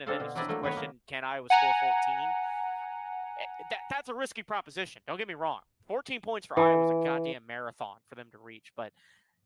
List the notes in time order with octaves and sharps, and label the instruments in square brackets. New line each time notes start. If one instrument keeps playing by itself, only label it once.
[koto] C4 D4 A4 C5 F5
B2 D3
F#3 C4 D4 E4 D5 D#5
F#3 A3 A#3
D#3 B3 B4 C#5
A#3
[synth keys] F#5 G#5 A#5
[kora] E3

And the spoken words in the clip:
And then it's just a question: Can Iowa score 14? Eh, that that's a risky proposition. Don't get me wrong. 14 points for Iowa is a goddamn marathon for them to reach, but